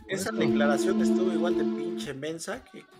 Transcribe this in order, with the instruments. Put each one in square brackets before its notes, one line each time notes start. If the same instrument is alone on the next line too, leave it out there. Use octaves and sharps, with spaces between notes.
[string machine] A3 E4 F4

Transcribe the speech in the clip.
Esa declaración estuvo igual de pinche mensa que